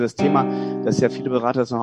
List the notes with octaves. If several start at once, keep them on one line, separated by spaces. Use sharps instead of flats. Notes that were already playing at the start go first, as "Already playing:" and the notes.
C3 G3 D#4 F#4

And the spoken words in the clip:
das Thema, dass ja viele Berater das noch